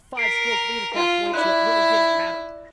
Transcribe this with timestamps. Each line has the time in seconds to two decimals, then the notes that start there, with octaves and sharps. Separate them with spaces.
0.17 A#4 B6 C7 D7
0.94 F4
1.34 E4 D5 F#6